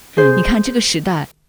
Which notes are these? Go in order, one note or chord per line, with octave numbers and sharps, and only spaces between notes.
G#4 C5